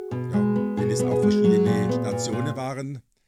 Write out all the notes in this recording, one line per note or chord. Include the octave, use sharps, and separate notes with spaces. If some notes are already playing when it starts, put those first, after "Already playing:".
Already playing: F#4 G#4
B2
G#3
B3
B2 F#4 G#4
B3
F#4 G#4
G#3
F#3
A#2
B3
A#2
A#2